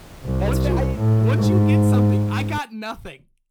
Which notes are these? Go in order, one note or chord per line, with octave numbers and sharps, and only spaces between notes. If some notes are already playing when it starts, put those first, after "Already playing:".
C2
A2
G#2